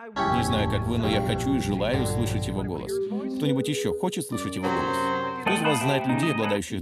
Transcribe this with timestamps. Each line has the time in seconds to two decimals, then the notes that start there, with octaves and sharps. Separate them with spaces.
0.16 F#1 E2 A2 C#4 E4 G4 A5 C#6
1.04 A#1 G2 B2 F3
1.39 C2
1.94 G2 D3
2.86 G4
3.09 G#3
3.22 C4
3.45 B4
3.60 G#4
3.73 G#4
4.32 F#2 D5
4.64 C3 F#3 G4 C5 C#5
5.46 A3 A4 D#5 F#5 G5
5.64 F5 A5 B5 D#6 F#6
5.81 G4 C5 E5 G5
6.09 C#3 D#4
6.23 D#5
6.43 G#4 A4 B4 F#5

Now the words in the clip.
Не знаю, как вы, но я хочу и желаю слышать его голос. Кто-нибудь еще хочет слышать его голос? Кто из вас знает людей, обладающих